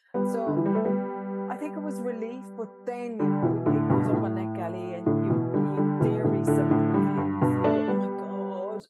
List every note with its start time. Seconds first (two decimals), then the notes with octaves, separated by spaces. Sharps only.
0.14 G3 B3
0.47 D3
0.56 E3
0.66 G3
0.75 A3
0.84 G3 B3
3.19 D3 G3
3.42 B2 E3
3.66 A2 D3
3.90 G2 B2
4.05 G2
4.13 A2
5.06 A2 D3
5.30 B2 E3
5.54 D3 G3
5.77 D3 G3
6.00 B2 E3
6.23 A2 D3
6.47 A2 D3
6.70 A2 D3
6.94 D3 G3
7.17 G2
7.41 G2 B2
7.64 A3 D4
7.88 G3 B3